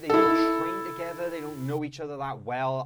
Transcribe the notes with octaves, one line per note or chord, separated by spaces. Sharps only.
E4 A4